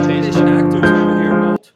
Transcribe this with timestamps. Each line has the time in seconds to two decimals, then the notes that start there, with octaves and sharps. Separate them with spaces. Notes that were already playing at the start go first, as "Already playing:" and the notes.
Already playing: G1 G2 F3
0.34 G1 G2 F3
0.82 G2 F3 G#3 G6
1.31 F3 G#3